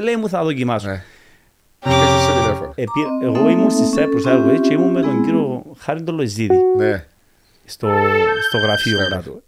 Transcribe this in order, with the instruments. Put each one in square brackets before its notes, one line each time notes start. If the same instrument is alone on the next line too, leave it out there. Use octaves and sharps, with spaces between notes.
[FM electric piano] F2 C3 [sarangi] C#4 [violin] G4 [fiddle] A#5 D6
[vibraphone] A#5 D6
C4 D#5
A3 A#3 C4 D#4 A4 E5
C#4 A4
C4 C#4 F4 G4 E5
G#3 B3 C4 E4 G#4
[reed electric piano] F#4
[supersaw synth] A4
G6